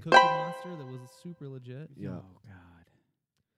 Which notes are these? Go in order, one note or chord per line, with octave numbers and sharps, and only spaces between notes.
C5 G5 B5